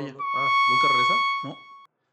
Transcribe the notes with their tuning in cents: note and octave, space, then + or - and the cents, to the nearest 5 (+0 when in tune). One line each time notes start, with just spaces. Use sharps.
C#6 +0